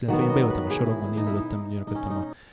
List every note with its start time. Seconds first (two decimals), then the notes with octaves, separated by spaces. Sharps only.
0.08 D#3 F#3 B3
0.29 D#5
0.50 B4
0.70 G#4
0.86 E4
1.01 E4
1.17 D#4
1.26 E4
1.37 D#4
1.87 D#4
1.95 C#4
2.10 D#4